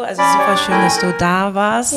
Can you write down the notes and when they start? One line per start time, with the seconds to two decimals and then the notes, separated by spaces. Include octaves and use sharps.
0.18 C#4 D5 B5
0.39 G4 C#5 D5
0.55 D4
0.71 A3 E4 A#4 G5 G#5
0.97 A#4